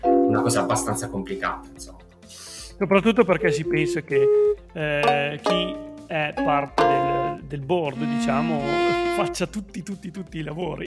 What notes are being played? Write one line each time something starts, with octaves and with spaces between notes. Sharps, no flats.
C#4 F4 G4 B4 F5
A4
F4
G#4
A#3 F#5
D4 G#4 D5 D#5
C#4 C#5 G#5
D3 A#3 F4 C5 B5
A#3
F4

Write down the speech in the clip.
una cosa abbastanza complicata. Insomma. Soprattutto perché si pensa che eh, chi è parte del, del, board, diciamo, faccia tutti, tutti, tutti i lavori.